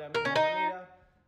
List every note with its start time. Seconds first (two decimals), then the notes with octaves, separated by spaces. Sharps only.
0.15 A#4
0.25 C#4
0.36 D#4